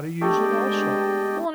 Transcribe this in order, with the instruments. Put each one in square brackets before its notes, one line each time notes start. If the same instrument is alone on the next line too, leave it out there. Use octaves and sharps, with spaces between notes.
[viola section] G#3 B3 D4 [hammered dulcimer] A3 [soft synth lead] G4 [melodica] D5 D#5 G5